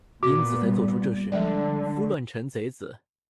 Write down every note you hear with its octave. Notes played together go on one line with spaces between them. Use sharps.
A#2 B3 F#4 D6
G3
D3 F3 G#3 D5